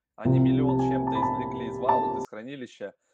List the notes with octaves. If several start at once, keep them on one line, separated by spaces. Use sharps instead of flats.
C2 C3 F3
A5
G#5
A5
B5
A5
A5